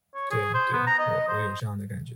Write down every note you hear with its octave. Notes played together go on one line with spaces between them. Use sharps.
C#5
G#4
C5
B3
A#5
D#5
C5